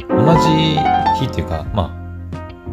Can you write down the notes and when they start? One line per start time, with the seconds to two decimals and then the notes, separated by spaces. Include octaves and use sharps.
0.09 F#3 A3 C4 D#4
0.26 A5
0.36 B5
0.45 A5
0.77 G5
0.85 F#5
0.94 G5
1.06 A5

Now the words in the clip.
同じ日っていうか、ま